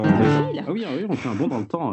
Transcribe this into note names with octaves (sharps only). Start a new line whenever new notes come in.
D#3
G2
A#2
A2
D3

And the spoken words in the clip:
Euh, d'accord. Ah oui, ah oui, on fait un bon dans le temps.